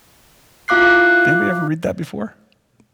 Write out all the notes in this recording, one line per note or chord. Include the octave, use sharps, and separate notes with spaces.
E4 F4 F5 D6 F#6 C7